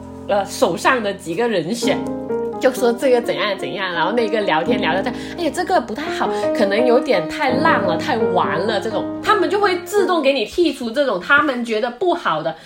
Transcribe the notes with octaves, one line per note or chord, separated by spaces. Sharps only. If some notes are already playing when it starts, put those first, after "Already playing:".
Already playing: F1 F2
F2 D3 G#3 A#3 C4 A#4
C4 C5
A#3 A#4
G#3 G#4
G3 G4
D#4
F4
F4
D#4
D#4
D#4
D2 C3 D#3 G#3
F4
G#3 G#4
D#4 D#5
D4 D5
D#4 D#5
D#4 D#5
A#1 G#2 F3 A#3 D#4 D#5
D4 D5
D#4 D#5
A#3 A#4
G3 G4
F4
D#4
F4
F4
A#3 A#4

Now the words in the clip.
呃手上的几个人选。就说这个怎样怎样，然后那个聊天聊的他，哎呀，这个不太好，可能有点太烂了，太玩了，这种他们就会自动给你剔除这种他们觉得不好的。